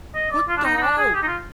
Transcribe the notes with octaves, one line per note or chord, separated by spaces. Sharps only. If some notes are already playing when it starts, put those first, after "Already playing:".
D#5
D5
F4
D4
D#4
D#4
D4
G#4
G4
D#4
F4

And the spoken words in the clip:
我倒，